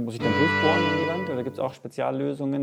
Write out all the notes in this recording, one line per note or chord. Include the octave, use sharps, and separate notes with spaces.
G2 D3 B4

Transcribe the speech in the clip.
muss ich dann durchbohren in die Wand oder gibt es auch Speziallösungen?